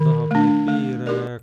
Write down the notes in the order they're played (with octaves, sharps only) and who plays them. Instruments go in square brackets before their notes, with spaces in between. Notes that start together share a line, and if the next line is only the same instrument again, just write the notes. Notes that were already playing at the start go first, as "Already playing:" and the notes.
Already playing: [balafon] D#3
A3 D4
A3
D#4 G4 A#4 D5